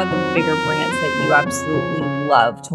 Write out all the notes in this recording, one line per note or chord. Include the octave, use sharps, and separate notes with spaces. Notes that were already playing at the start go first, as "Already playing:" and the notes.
Already playing: F2 F#4
D#3 F#3 C4
F2 A#4
D#3 F#3 C4
F2 C5
C#3 F3
F2 C#5
C#3 F3
C#3 C#5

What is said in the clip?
of the bigger brands that you absolutely love to